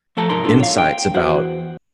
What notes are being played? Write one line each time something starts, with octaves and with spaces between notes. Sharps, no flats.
F3 A3 A4 A5 A#5
C2 G#2 D#4 A#4 A#5 C6
B3 D4 F4 A4
C#5 F5
G5
E2 F#4 C5 F#5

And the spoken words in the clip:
insights about